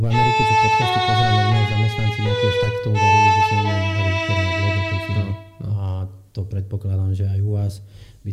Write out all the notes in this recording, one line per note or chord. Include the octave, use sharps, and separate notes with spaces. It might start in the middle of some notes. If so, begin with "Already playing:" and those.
A4
F#4
G#4
B4
A4
E4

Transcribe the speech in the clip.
v Amerike, čo podcasty pozerám, normálne zamestnanci nejakí až tak k tomu verili, že si normálne dali vykerovať logo tej firmy. No. A to predpokladám, že aj u vás by